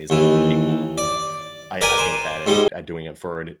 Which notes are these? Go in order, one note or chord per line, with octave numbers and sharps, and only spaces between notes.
D#2 E3
D5
A#4 B4 D5 G5 G#5 A#5
C5
G#2 G3 G#3